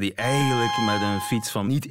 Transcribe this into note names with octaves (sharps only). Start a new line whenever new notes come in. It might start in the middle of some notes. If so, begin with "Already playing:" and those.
G#5 C6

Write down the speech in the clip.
die eigenlijk met een fiets van niet